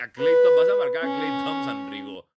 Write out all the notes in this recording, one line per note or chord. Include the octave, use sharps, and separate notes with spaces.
B4
C#4